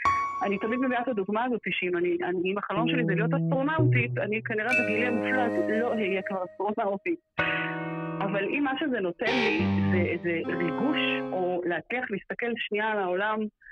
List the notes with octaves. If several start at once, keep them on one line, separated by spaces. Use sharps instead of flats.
C#6
E3
B2
G#2 D#5 F#6 D7 E7
E3 D#4 F#4 D5 F#6
G4 A#4
G2
C#3 C4